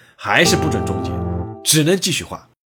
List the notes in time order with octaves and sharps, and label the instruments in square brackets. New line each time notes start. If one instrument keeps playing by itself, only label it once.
[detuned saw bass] F2 [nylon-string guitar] A2 [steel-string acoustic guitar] G4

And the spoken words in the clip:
还是不准终结，只能继续画。